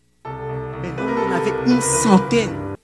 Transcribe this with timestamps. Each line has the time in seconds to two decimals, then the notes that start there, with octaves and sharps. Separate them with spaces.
0.25 C2 A4
0.49 C2
0.73 C2
0.97 C3 B4
1.08 A#4
1.17 A4
1.22 C3 A#4
1.46 C2
1.70 C#2 B4
1.82 A#4
1.93 E3 B4
2.19 C#2
2.43 G2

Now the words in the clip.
Mais non, il y en avait une centaine.